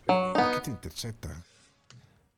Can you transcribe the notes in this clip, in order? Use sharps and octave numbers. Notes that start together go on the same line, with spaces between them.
F#3
B3 D#4